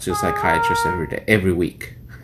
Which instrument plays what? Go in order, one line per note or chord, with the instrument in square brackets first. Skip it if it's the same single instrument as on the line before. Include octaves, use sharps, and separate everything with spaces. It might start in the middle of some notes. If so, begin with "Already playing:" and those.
[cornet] G#4
A#4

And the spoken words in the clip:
to a psychiatrist every day, every week,